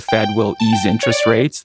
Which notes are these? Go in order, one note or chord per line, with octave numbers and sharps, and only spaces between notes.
G5
A5
G5
C#5
D5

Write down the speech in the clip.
Fed will ease interest rates.